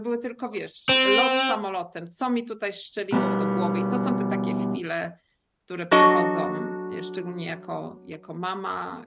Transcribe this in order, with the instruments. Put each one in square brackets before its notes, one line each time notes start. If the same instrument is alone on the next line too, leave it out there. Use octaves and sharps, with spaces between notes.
[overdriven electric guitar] C4
[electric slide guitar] B2 G3 B3
[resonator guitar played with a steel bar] F#3 D4 F#4 A4 D#5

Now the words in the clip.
były tylko, wiesz, lot samolotem, co mi tutaj szczeliło do głowy. I to są te takie chwile, które przychodzą, szczególnie jako, jako mama,